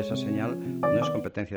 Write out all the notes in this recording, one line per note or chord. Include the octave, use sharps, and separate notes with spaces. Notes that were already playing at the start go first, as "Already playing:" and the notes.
Already playing: G#3 C#5
C3
C#4
F3
C3
D#3 D5 D6
B3 D5 D6